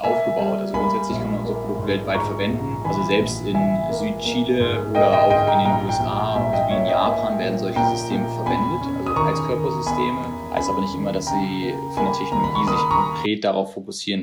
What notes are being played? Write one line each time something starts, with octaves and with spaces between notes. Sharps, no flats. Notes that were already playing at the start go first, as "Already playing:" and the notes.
A#3 E5 G#5
G3
A#3 G#5 B5
A#1
A#3
G#2
G#2 A#5 C#6
A#1
E3 G#5 B5
A#1
E3 E5 G#5
A#3
A#3
G#2
A#3 D#5 G5
D#5 G5
G#2 D#5 G5
G5 A#5
A#1 G5 A#5
G5 A#5
A#1
A#1 E5 G#5
D#5 G5
A#2 C#5 E5
D#5 G5
A#3 E5 G#5
A#2
A#2 G5 A#5
A#2
E2 G#5 B5
C#4
D#6
D#3 A#5 C#6
D#3
E2 G#5 B5
E2
C#4 G#5 B5
D#3
C#3 G5 A#5
A#3
A#3 G#5 B5
D#2 A#5
B5
C#6
A#3 B5 D#6
A#5 C#6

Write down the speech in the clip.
aufgebaut. Also grundsätzlich kann man unser Produkt weltweit verwenden. Also selbst in Südchile oder auch in den USA sowie in Japan werden solche Systeme verwendet, also Heizkörpersysteme. Heißt aber nicht immer, dass sie von der Technologie sich konkret darauf fokussieren.